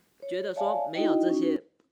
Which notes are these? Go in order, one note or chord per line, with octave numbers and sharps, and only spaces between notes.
C#5
C#5 D5 E5 F5 G#5 A5
D#4 E4 F#4 D#5 G5
C#4 D#4 F#4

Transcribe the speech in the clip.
觉得说没有这些